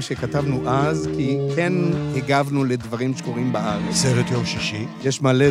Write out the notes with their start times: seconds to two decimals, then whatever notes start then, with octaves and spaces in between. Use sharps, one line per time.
0.19 D#2
1.22 C#3
1.66 D3
3.08 D3 E3 F3 A3 D#4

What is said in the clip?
שכתבנו אז, כי כן הגבנו לדברים שקורים בארץ. סרט יום שישי. יש מלא